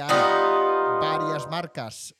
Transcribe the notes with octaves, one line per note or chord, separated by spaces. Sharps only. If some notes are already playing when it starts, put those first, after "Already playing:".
G3 B3 D#4 F4